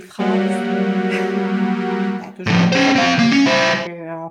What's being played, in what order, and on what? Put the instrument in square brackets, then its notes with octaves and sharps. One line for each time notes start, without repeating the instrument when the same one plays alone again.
[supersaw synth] F#3 G3 A#3 F#5
[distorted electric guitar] A2 F3
C#4 C5
C4 F5
A#3
C#4
E4 C5